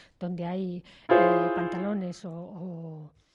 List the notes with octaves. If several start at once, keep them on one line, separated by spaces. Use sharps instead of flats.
E4 F4 G#4 C5 C#5